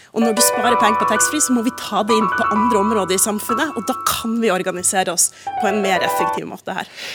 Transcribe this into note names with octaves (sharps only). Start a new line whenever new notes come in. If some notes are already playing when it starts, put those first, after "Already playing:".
D5 F#5
B4 D5
D5 F#5
E6
B5 D6
C#6
B5 D6
C#6 E6
D6 F#6
B5 D6
C#6 E6
D6 F#6
C#6 E6
B5 D6
C#6 E6
G5
F#5
C#5 E5
C#5 E5
B4 D5
G5 B5
A5 C#6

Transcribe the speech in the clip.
Og når du sparer penger på taxfree, så må vi ta det inn på andre områder i samfunnet, og da kan vi organisere oss på en mer effektiv måte her.